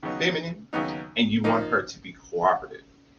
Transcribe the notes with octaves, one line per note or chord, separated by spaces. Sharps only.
D#2 C#3 F#3 B3 D#4
D#2 C#3 F#3 B3 D#4
F3 A#3 D#4